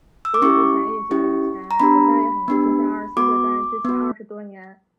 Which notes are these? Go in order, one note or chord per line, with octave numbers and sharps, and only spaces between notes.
E6
D6
C#4 E4 G4 C#6
C#4 E4 G4
A#5
B3 D4 G4 B5
B3 D4 G4
B3 F#4 D6
B3 F#4